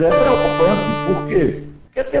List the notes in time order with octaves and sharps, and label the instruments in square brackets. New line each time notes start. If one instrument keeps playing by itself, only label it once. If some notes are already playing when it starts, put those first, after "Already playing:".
[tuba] D3 [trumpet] D4 [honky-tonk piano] D5